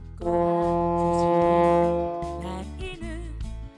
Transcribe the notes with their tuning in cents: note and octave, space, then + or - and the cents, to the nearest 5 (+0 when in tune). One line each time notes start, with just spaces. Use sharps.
F3 -30